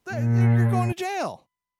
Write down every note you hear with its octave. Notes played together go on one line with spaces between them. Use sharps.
A#2